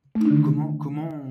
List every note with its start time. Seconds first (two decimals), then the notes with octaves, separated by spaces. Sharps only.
0.15 A3
0.20 D#4
0.25 D4
0.30 D3
0.35 D#3